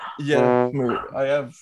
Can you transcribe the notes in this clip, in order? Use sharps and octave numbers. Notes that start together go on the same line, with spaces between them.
B2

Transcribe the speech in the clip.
Yeah, I have.